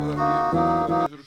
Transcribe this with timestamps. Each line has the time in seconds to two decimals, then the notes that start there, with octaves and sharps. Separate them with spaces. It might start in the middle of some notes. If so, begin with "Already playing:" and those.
Already playing: D2 D3
0.16 A#3 D#4 F#4
0.52 E2 E3 F#3 A#3 D#4
0.88 E3 F#3 A#3 D#4